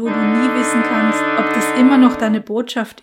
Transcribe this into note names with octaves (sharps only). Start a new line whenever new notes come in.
D3 D#4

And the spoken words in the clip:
wo du nie wissen kannst, ob das immer noch deine Botschaft